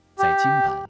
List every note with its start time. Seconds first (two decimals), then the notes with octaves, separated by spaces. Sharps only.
0.19 G4